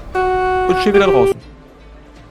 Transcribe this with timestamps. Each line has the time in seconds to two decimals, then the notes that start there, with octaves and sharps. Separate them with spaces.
0.15 F#4
0.95 G4